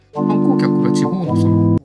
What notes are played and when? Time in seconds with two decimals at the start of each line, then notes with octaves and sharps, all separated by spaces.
0.15 D3 G3 B3 D4 F4
1.26 G#2 E3 G#3 B3 E4